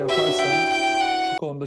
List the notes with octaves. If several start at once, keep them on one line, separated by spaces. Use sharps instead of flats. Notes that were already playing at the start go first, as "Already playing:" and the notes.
Already playing: G4 B4 C#5
F#4 E5
D4
G5
E4
G5
F#5